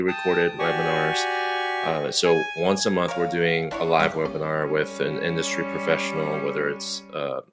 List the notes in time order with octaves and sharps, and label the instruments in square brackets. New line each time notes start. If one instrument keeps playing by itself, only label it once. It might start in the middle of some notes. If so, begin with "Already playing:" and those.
[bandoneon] G5 A5 D#6
F#4 G4 D5 G#5 C#6
[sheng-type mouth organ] G#5
[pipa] A#4 C#5 F5
[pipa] D4 E4 C#5 [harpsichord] F#5
[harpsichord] G2 [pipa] G3 G4
[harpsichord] C#4
[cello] G3 C#4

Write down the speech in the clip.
recorded webinars uh, so once a month, we're doing a live webinar with an industry professional, whether it's uh,